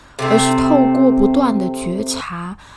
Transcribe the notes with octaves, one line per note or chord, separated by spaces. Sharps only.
C3 A3 C4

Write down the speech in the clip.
而是透过不断的觉察